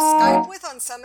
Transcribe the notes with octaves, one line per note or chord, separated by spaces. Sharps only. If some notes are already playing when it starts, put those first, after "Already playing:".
Already playing: D#4
F#3 A#3 C#4